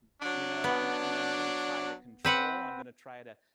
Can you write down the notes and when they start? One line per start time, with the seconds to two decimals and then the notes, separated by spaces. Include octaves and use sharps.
0.21 F#3 D4
0.64 B3
2.25 C4 B4 F#5